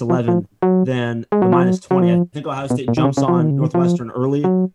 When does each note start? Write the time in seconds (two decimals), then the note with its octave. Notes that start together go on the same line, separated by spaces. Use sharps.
0.10 F3
0.28 F3
0.62 F#3
1.32 G#3
1.42 F#3
1.52 F3
1.63 F#3
1.91 F#3
2.02 F3
2.70 B2
2.88 A#2
2.97 D#3
3.05 C#3
3.17 C#3
3.28 F3
3.40 D#3
3.50 C#3
3.61 D#3
3.75 F3
4.44 F#3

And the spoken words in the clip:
11, than the minus 20. I think Ohio State jumps on Northwestern early